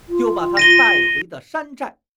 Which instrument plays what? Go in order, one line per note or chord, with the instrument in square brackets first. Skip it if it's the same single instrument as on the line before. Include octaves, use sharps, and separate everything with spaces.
[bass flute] F4
[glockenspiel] A#6 D#7 G7